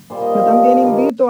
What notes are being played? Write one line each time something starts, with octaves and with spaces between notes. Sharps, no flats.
A#2 G3 C5
D#5
F5
C3 F3
G2 D#3 G3